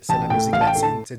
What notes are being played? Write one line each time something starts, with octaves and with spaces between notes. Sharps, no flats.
A1 A5
A2 A3 G5
A1 F5
A5
G5
A2 A3
A5